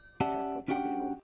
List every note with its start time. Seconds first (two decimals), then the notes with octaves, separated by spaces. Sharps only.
0.21 C#4 G4 D5 E5 F#5 A5
0.68 C#4 D4 F#4 G4 F#5 G5